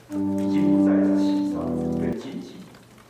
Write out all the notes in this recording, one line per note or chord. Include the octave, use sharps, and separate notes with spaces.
G2 G3 D4
E2 B2 G3 B3